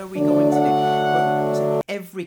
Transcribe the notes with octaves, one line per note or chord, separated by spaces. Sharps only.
D3 F#3 A3 D4 D5
F#5